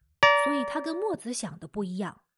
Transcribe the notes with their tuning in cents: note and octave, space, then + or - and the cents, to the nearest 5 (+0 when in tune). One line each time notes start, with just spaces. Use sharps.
D5 -30 A#5 +5